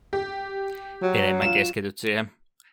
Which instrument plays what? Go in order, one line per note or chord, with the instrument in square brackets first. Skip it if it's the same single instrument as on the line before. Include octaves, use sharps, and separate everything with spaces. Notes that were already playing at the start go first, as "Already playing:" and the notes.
[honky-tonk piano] G4
[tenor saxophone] F#3
[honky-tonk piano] F4 E7